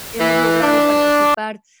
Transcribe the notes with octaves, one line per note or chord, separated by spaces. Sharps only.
E3
D4